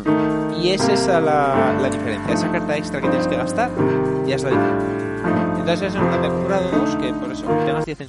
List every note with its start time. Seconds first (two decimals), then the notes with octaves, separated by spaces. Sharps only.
0.06 D#3 A3 D#4
0.79 C3 G3 A#3
1.54 G2 D3 A3 D4
2.28 G2 F3 A3 D#4
3.03 G2 F3 C4 D#4
3.76 C3 D#3 G3
4.51 A2 G3 D4 F4
5.24 G2 F3 A3 D#4
5.98 F2 C3 F3 C4
6.72 D3 A3 D#4
7.46 D#3 A#3 F4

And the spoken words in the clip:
Y es esa la, la diferencia. Esa carta extra que tienes que gastar ya es la diferencia. Entonces es en plan de un grado 2 que por eso, que tengas 10 en